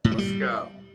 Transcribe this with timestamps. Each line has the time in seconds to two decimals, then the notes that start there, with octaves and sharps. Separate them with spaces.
0.04 A2
0.11 F#3
0.18 G3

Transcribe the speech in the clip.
Let's go.